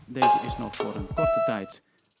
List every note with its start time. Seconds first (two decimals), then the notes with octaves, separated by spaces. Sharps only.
0.22 C5 D5 G#5
0.80 A4
1.17 E5